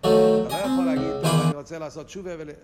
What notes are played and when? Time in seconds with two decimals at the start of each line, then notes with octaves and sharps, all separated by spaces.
0.04 D#3 F3 F#3 A3
0.50 D#5 G#5
0.64 C4
0.96 C#2
1.23 E2 D#3 F4 G#4 B5 D6